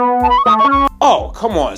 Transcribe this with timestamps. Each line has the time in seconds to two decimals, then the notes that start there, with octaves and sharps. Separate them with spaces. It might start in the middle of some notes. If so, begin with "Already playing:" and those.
Already playing: B3
0.23 A5
0.30 B5
0.38 C#6
0.45 A3 D#6
0.59 C#6
0.65 C#4
0.71 C#6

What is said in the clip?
Oh, come on.